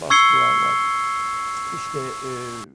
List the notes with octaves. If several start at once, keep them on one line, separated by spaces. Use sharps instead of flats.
C#6 E6 G#6 C7 C#7 G7